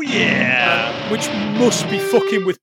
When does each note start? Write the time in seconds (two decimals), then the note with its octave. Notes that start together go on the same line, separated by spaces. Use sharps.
0.07 C#3 G3 A#3 C4
0.60 D3 A3 D4 F#4 C5 C#5
1.19 D3 D4 E4 C5 D5 A5
1.56 D3 D#3 F3 G#3 D4 D#4
1.88 G4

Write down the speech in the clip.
yeah, um, which must be fucking with